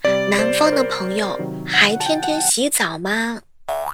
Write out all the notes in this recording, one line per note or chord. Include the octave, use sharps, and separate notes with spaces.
C3 G3 D5
C5
C5
A#4
C3 D#3 F#3
F#5
A5
G5
F#5